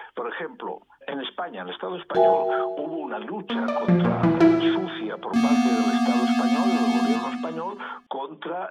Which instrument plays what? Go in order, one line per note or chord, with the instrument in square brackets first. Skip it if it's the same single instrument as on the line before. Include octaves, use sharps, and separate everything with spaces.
[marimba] F#4 A#4 E5 G5 G#5
[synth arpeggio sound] A#3
D5
F3
A#2
E3
E4
[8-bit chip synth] A#3 B3